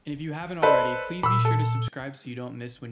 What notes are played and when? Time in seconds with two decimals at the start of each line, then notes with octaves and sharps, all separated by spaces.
0.62 A4 B4 C5 D5 D#5
1.23 A#2 B5 E6
1.45 A4